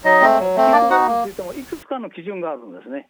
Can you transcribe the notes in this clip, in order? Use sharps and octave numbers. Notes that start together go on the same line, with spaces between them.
F#3 D#4 D#5
A3 C4
F#3
A3 C4
A#3 D4 D5
D#4 F#4 F#5
A#3